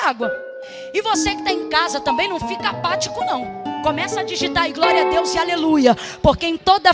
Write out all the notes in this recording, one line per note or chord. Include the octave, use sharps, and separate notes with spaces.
C5
D#4
G#5
A4
G#5
A#5
A#3
E5
B2
D#5
G#5
F#5
G3
D4
B2
G5
A4
C#4
F#4 A4 C5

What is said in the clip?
água. E você que está em casa também não fica apático, não. Começa a digitar aí glória a Deus e aleluia, porque em toda